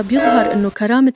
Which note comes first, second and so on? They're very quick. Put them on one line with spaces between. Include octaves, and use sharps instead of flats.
E5 C#5 D#4 F5 A4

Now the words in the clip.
بيظهر إنه كرامة